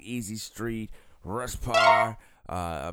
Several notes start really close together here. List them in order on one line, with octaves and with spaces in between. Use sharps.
E5 F5 C6 C#6 A#5